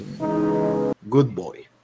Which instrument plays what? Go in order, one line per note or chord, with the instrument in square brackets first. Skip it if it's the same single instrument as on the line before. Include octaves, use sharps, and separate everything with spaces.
[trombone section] C#3 E3 G#3 B3 D#4